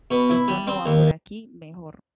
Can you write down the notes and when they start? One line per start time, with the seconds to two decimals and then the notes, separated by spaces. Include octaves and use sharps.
0.11 B2
0.30 E4
0.48 G3
0.67 C4
0.86 D#2